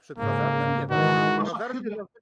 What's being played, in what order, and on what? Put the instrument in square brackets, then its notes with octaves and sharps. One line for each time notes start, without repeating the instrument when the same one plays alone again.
[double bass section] G#2 C#3 [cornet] A#3
[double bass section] D#3 E3 G#3 [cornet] F#4